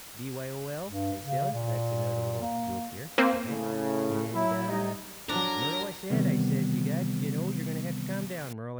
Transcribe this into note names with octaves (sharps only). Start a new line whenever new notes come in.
G2
C#3
A#2
A#3
A#3 C4
A2 C#3
F#3 E4
G3 D#4
F#3 D4 A#4
C3 D#3 E3 G3 B3 C4